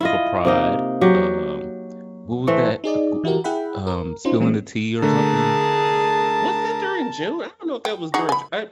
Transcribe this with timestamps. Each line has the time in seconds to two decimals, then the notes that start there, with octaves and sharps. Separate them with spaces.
0.01 E4 F4 D#5
0.45 C3 A#3 D#4
1.01 F#3 G4
2.47 E3 A3 C4
2.84 D#4 G#4 D5 D#5
3.24 E3 E4 F#4 G4 A#4
3.44 E4 G#4 E5 F#5 G5 B5
3.87 A#4
4.25 C#4 D#4 F4 C5
4.40 E3 G#3 C4 C#4
5.02 D3 A3 G#4 A#4 A5
7.85 G5
8.14 D#4 F#4 G#4
8.29 G#5 B5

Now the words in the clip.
for Pride. Um, what was that? Um, spilling the tea or something? Was that during June? I don't know if that was during. It